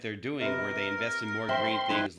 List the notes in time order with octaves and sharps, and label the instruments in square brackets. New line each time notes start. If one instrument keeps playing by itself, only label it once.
[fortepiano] C3 B3 [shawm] A#4
[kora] C4 [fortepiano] E5 [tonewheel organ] C6
[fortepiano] D#4 [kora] E4 [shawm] B4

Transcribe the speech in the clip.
they're doing where they invest in more green things,